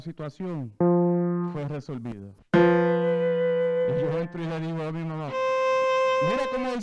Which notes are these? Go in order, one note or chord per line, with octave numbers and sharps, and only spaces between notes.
F3
F3 B4
C5